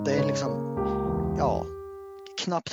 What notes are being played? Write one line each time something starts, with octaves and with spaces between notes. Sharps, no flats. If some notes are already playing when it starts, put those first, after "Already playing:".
Already playing: G#2
B4
C#3 C#5
A#3
C#2 G4
E2